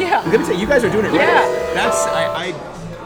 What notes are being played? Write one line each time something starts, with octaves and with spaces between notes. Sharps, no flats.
F2 E3
D#1
F#3 G#4 A#6 B6
A#4 B4 D#5 E5
D5 E5 A5 C6 E6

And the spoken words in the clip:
Yeah. Let me tell you, you guys are doing it right. Yeah. That's I. I